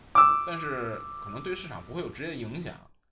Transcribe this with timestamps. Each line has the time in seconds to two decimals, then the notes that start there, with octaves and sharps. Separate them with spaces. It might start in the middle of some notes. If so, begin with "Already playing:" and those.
0.15 D6 E6